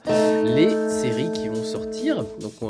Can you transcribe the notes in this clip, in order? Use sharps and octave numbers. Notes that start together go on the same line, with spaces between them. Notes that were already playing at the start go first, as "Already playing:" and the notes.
A3 D#4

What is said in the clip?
les séries qui vont sortir, donc